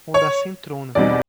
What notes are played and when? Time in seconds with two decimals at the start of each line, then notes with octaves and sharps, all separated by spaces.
0.14 C#5
0.95 E2 B2 G3 C4 D#4 D5